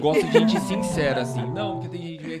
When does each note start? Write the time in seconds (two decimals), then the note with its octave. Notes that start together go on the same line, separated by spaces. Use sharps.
0.11 C4
0.20 B3
0.28 A3
0.50 G3
0.71 F3
0.92 D3
1.13 C3
1.33 B2
1.54 A2
1.75 B2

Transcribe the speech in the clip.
gosto de gente sincera, assim. Não, porque tem gente